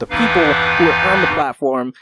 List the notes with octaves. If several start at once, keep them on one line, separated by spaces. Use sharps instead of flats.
E2 G2 E3 D#4 B4 F5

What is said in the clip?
the people who are on the platform